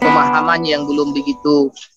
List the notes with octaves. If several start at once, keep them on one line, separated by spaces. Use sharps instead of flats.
B3 D4